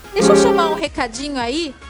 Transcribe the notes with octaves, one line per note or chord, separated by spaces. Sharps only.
F3 G#3 C#4 G4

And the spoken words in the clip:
Deixa eu chamar um recadinho aí